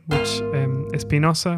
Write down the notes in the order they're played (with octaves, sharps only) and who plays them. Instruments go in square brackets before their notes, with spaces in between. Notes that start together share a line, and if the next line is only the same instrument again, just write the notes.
[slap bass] G#1 [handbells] B3 A#4 [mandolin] F4 F6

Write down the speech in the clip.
which um, Espinosa,